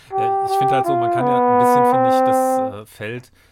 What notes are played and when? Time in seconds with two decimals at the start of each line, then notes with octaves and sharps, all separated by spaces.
0.13 G4
0.49 G4
0.85 F4
1.21 B3
1.93 C4